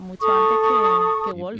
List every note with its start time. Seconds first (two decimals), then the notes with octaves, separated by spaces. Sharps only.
0.21 A4 C#6 D#6